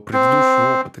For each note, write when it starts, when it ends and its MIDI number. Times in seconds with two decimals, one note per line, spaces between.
0.13 0.81 60